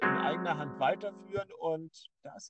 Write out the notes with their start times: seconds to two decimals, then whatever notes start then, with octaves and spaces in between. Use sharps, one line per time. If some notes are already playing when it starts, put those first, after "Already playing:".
0.02 F#3 G#3 C4 F#4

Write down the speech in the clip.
in eigener Hand weiterführen und das